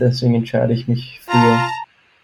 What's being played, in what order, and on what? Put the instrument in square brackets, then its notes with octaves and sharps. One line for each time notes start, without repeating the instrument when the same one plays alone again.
[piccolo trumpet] F4 [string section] A5 A#5